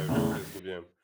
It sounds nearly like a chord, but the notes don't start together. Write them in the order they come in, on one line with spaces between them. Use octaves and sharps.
E2 C#3 A2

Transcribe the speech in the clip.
już się zgubiłem.